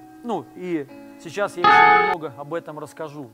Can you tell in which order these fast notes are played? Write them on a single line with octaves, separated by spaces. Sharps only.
G#4 A4 F#5